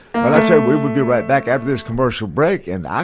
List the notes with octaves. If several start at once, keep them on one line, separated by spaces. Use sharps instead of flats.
A#3
A3